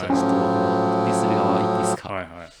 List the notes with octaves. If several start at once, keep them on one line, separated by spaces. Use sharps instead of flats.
A2 F3 F#3 C#4